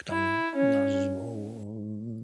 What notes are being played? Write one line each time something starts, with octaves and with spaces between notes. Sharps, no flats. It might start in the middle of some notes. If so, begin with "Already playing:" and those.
E4
C#4